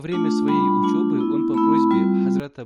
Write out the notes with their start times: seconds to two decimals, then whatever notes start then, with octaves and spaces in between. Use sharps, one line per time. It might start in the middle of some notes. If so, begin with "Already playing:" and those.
0.12 A3 D4 F4
0.48 G3 D4 F4 B5
0.84 A3 D4 F4
1.18 B3 E4
1.54 A3 C4 E4 B5
1.91 G3 C4 F4